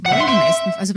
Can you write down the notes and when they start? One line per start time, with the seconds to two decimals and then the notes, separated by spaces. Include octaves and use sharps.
0.06 F#5
0.13 E5
0.21 C6
0.28 E5